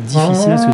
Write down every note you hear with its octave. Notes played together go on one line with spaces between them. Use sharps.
D#3
F#3
G#3
A#3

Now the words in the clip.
difficile, est-ce que